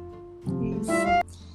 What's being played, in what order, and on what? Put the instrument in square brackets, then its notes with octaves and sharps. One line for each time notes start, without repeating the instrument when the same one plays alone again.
[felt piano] C3 F3
A3
[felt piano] G3 E4 F4 [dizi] E5
[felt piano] F#4 [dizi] F5